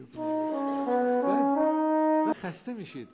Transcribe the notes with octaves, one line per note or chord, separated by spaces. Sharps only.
D#4
C#4
B3
C#4
D#4